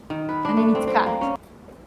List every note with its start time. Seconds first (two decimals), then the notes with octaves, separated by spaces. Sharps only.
0.10 D#3
0.29 B4
0.45 D4
0.57 A3
0.75 C4
0.88 C4
1.06 A#3
1.21 C#4